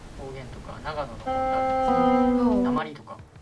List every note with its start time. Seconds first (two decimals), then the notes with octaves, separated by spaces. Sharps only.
1.27 C4
1.88 B3